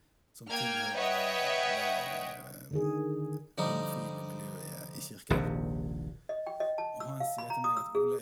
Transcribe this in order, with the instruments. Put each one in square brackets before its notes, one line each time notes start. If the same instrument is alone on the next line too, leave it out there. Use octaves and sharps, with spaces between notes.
[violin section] A#3 G5 F6 G#6
B4 C#5 D#5 E5 F#5 G5
[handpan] D3 D#3 G#4
[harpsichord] D3 F3 G3 D#4
[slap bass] D#1 A#1 D#2 C3
[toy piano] D#5
G5
D#5
A5
E6
F5
B5
A#5
D#6
E6
G#4